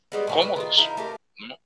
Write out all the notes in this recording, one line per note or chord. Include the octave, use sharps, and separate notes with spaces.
G3 G#3 B3
A2 F#3 A#4
B4
D#3 F4
D#4 E4 E5 F5
A3 G4 A#4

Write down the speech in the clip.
cómodos,